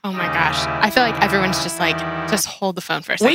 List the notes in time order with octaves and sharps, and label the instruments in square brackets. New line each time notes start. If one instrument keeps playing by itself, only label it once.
[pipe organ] D#2 C#3 G3 D#4
E4
D#2 C#3 E3 G3
E2 D#3 G3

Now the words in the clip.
Oh my gosh. I feel like everyone's just like, just hold the phone for a second.